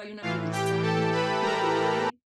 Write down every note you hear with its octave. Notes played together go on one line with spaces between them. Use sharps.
A2 E3 F4 F5
G4 G5
A4 A5
B4 B5
A#4 A#5